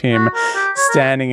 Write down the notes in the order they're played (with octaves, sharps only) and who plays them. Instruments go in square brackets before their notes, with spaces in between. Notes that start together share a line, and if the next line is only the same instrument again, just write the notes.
[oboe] F#4
A#4
G4
C#5
A#4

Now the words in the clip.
him standing